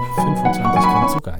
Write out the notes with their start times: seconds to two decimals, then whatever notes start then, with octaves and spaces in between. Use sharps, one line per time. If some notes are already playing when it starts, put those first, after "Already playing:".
Already playing: B2 B5
0.17 F#3 G#5
0.45 F#3 F#5
0.65 C#6
0.74 F#3 G#5
0.84 B5
1.02 C#4 C#6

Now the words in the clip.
25 Gramm Zucker.